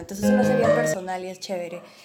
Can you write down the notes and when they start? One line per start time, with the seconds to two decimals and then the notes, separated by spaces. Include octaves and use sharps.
0.23 G#3 C5
0.43 D#3
0.63 D#3 D#5 F5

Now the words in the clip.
Entonces eso lo hace bien personal y es chévere.